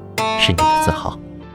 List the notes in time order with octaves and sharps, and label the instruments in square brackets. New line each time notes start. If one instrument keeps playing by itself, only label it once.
[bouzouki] A3
D#4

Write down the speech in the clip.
是你的自豪。